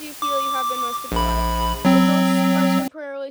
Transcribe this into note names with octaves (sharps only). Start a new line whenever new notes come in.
D6
A#1 B5
F#3 C4